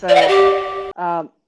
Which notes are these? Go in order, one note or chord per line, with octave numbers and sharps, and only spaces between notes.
D5
F#5
D#5
G4